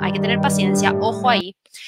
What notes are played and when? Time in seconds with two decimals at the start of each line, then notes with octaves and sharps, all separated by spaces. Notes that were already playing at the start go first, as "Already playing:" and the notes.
Already playing: G2 D#3 G3
0.73 A2
1.25 G3